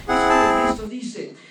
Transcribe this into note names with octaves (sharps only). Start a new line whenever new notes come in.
C4 E4 G#4 F#5
A5